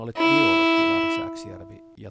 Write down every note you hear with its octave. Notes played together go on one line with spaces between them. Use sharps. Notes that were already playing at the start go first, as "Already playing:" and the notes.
E4